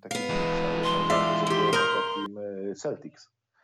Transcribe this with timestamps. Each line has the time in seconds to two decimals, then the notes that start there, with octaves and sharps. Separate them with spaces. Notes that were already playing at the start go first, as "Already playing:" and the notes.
0.11 B3 F5
0.29 E3 G#3
0.84 C6
1.10 F4 D5 E5 F5
1.47 D#3 G4
1.73 A#4 A#5 D#6 F6 G6